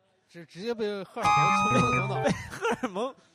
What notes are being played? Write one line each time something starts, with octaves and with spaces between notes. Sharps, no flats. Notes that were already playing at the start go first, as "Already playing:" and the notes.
G#5 C6 D6 D#6
D3
G3
B2 B3
C3 D7
A4 G5